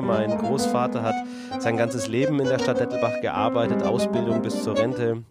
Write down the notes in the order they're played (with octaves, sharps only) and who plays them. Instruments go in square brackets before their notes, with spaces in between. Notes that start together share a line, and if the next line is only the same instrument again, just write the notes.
[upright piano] G3
[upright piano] G#3 [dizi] D5
[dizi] D#5
[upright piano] A#3
A3
[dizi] F5
[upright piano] B3 [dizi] F5
[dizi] F#5
[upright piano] C4 [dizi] G5
[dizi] F#5
F#5
C#5
C#5
C5
[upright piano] C#4 [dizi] B4
[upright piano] B3 [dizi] A#4
[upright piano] B3 [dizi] C5
[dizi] D#5
[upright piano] C4
G3
G#3
[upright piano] G3 [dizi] D5
[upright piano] G#3 [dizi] D#5
[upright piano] A#3 [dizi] E5
[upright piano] C4 [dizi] E5
[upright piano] D4 [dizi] D5
[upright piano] D4 [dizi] C#5
[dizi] B4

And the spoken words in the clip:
Mein Großvater hat sein ganzes Leben in der Stadt Dettelbach gearbeitet, Ausbildung bis zur Rente.